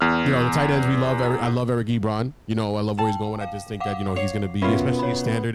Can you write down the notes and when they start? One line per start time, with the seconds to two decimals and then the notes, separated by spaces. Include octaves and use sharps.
0.01 E2 F6
2.99 G5 A5
3.41 F5
3.80 F5 F#5 D6
4.16 C#5 C7
4.62 B2 B3 C#4 F4 A#4 E5 B5
4.99 C#5 B5